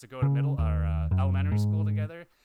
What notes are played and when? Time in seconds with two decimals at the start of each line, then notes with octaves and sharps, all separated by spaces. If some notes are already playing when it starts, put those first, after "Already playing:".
0.22 C#3
0.58 D#2
1.11 F#2
1.52 G#2